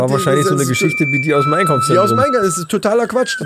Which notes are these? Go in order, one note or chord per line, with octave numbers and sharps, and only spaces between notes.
D#6
D7
E6